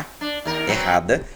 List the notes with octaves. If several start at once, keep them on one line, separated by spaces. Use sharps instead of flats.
D4
D#2 A#4
F#3 B3 C4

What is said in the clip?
A, errada,